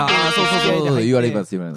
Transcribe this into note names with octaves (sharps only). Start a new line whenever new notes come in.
A#3